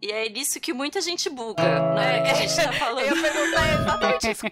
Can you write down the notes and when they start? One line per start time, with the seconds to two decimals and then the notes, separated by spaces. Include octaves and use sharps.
1.58 C#3 E3 E5
3.11 E4
3.34 F#4 A6
3.53 C#5 E5 D#6
3.71 A#3 D#5 D#6
3.88 D#6
4.01 G#4 E5 G5 C#6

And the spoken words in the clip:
E é nisso que muita gente buga na hora É, que a gente tá falando. Eu ia perguntar exatamente isso.